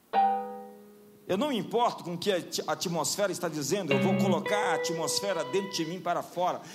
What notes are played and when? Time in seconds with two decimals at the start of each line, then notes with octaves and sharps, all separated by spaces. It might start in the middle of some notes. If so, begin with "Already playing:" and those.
0.13 G#3 B4 G5 A#5
3.91 C3 G3 G#3 G4 C#5
4.46 B4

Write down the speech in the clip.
Eu não me importo com o que a atmosfera está dizendo, eu vou colocar a atmosfera dentro de mim para fora.